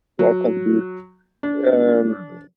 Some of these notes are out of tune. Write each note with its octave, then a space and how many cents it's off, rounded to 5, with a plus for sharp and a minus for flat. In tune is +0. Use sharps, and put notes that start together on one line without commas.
F#3 -10
D4 -25